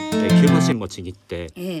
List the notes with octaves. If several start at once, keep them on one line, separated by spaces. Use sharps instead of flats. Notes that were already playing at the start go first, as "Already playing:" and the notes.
Already playing: D#4
A3
F3
C3